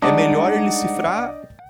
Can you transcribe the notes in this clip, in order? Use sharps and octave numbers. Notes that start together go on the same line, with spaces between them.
G3 G#3 D4 D#4 D5 D#5 F#5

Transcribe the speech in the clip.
É melhor ele cifrar,